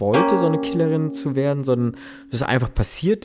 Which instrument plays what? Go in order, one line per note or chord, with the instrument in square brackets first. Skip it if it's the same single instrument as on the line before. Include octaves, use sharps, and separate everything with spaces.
[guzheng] A#3 C#4 G4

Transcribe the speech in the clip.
wollte, so eine Killerin zu werden, sondern dass einfach passiert